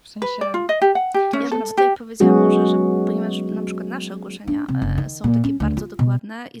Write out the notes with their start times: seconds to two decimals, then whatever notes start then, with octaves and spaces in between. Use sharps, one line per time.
0.22 B4
0.41 D5
0.54 F4
0.69 D#5
0.82 G4
0.95 F#5
1.14 G4
1.33 C#4
1.52 A4
1.78 G4
2.20 F#3 G#3 B3 C#4 F#4 G#4
4.47 D4
4.68 C3
4.82 F#1
4.98 D#3
5.24 A#2
5.44 C#4
5.60 D2
5.77 F4
5.99 B2